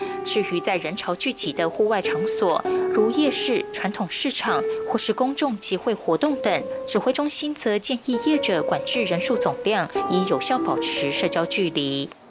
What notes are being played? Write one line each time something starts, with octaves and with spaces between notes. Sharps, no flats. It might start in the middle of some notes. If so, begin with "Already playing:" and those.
Already playing: F#4 G4
G#4
A4
F#4
G4
G#4
A4
C5
C#5
C5
A#4
C#5
C5
C#5
C#5
C5
B4
G4
E4
A#4
C#5
C#5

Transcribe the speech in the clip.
至于在人潮聚集的户外场所，如夜市、传统市场或是公众集会活动等，指挥中心则建议业者管制人数总量，以有效保持社交距离。